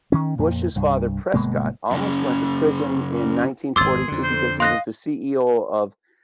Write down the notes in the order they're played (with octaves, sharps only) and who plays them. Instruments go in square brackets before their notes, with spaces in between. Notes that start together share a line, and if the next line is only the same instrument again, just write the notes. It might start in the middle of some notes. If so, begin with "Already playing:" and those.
[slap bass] D#3 C#4
F2 A#2
C2 G2
G1 B2 G#3 A#3
[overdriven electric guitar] F#2 C#3
[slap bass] G#1 F2 [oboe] G#4 [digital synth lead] C6 [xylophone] D6 E6 A6
[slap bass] F2 D3
[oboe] C5
[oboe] D#5 [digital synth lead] F5 [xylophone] C6 F#6 A#6